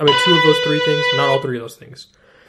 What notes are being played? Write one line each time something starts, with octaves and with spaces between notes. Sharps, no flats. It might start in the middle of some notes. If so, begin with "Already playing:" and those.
B4 B5